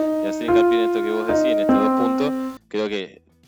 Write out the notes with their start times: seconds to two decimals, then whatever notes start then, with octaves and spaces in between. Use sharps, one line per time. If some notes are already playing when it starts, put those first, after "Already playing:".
Already playing: D#4
0.48 F4
1.29 D#4
1.69 C4